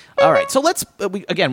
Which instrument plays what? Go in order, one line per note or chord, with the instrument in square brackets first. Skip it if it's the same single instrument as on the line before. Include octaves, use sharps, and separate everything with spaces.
[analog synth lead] C#5
C#5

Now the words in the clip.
All right, so let's uh, we, again.